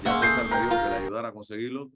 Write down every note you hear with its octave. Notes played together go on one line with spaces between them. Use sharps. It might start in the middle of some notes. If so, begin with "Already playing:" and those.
G#3 A#3 C#4 E5 F#5
A3 A4 D#6 G6 C7
A#4 G5 A#5
F4